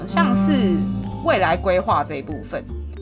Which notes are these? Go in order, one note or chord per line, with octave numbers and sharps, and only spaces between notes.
G#1 G2 G3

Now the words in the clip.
像是未来规划这一部分，